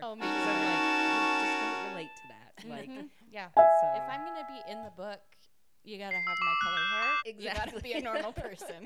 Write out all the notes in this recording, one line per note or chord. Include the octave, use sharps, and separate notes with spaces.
C#4 D#4 F#4 A#4 A5
E5 G#5
C7
E6
D6
F#6
G6
D6